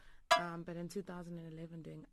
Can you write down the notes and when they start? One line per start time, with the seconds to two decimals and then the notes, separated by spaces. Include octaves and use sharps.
0.31 E5 F5 B5 D6 G#6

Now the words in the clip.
Um, but in 2011, doing